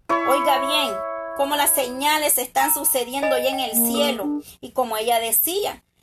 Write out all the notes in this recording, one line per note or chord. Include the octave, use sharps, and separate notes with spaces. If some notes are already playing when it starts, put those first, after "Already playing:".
E4 C#5
A#5 E6
D#5 G#5 B5
G5
A#3
G#4 A#4
D4